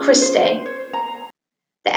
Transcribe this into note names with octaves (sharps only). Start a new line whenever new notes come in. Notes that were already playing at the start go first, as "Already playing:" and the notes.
Already playing: C#4 F4 G#4
C5
C5
C#5
A#5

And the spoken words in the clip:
cristae. The